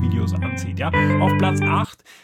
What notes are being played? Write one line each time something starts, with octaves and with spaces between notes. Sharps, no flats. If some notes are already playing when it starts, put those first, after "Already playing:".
Already playing: F#2 E3
C4
G2 D3 B4
C5
B4
G4
G4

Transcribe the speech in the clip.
Videos ansieht. Ja, Auf Platz 8